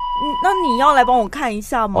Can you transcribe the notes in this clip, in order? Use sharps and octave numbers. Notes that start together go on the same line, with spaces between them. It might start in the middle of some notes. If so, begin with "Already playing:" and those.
Already playing: B5